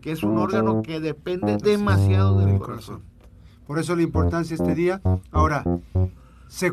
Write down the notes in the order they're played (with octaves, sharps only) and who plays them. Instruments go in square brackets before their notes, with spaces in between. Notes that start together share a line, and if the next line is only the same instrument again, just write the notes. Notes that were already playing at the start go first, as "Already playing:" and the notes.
[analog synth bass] G#2
A2
G#2
A2
G#2
G2
F2
F2
F#2
E2
F2
F#2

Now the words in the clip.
que es un órgano que depende demasiado del, corazón. Por eso la importancia de este día. Ahora, ¿se